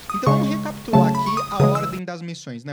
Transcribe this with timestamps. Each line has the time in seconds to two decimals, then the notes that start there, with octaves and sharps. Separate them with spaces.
0.10 D#6
0.27 C#3 G#3 C#6
0.93 C#3 F#3 A3 A5
1.15 B5
1.26 C#6
1.37 D#6
1.60 C#3 E3 G#3 D#6
1.75 E6